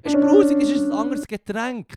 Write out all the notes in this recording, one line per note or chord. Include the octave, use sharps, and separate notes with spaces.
D4
C#4
D4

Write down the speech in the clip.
Es ist grusig, es ist ein anderes Getränk.